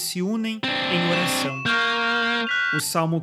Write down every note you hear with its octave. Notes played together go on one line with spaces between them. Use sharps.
C4 D4
C#6 E7
A#3 C#6 F6 G6
F#6 B6 F7